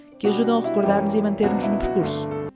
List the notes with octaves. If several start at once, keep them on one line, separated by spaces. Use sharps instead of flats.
B2 G3 B3 D4 F#4
F#4
E4
F#2 E3 G3 C#4 G4
C#2 B2 F#3 B3 D4 F#4
E4
F#4
G2 D3 A3 D4
A4